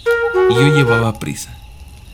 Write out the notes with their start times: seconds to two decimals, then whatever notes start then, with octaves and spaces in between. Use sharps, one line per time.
0.06 A#4
0.34 F#4
0.55 A#4
0.86 A#4